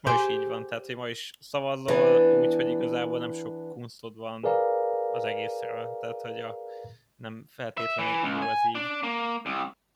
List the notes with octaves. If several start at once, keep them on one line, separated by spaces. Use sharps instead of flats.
G4 G#4 C5
E3 B3 D4
G#4 A#4 B4 D5 F5 A#5
E5
E3
C#2
G#5
D4
A#3
C2